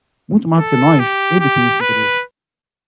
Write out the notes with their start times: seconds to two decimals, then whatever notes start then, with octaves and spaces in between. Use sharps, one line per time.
0.58 A4
0.99 G4
1.40 G4
1.81 B4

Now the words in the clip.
muito mais do que nós, ele tem esse interesse.